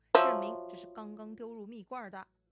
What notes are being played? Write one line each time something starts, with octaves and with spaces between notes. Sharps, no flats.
F3 F#3 E5